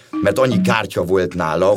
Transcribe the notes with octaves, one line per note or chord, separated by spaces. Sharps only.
D#4
F#3